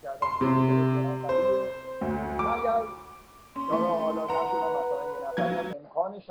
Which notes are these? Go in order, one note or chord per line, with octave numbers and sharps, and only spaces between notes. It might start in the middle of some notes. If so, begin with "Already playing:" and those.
C6
C3
C5
D2
D6
C#4 C6
E3 A3
B4 F#5 A#5
F#3 F5 G#6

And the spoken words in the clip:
کردن راه خدا دو نفریه. مگر حالا حالا نشدم مثلا یه نفری هم امکانش